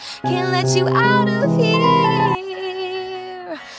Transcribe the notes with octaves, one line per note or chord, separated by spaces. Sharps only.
C3 G#5
C3
G#3
E3
C6
C3 B5
A5
A5